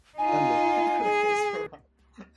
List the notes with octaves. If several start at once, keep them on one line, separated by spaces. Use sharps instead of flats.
D#4 F4 G#5
G#4